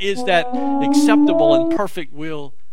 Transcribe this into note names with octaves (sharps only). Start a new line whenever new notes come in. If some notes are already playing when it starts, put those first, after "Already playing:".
B3
C#4
D4
E4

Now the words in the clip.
is that acceptable and perfect will